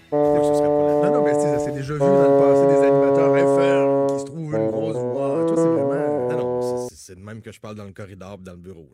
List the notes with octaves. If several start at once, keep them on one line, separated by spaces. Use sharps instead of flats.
D3
C#3
A2
A2
B2
C#3
E3
E3
C#3
D3
B2